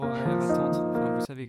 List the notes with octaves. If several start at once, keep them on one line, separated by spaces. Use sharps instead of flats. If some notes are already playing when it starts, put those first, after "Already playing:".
A#3
F3
D#4
F3
A#3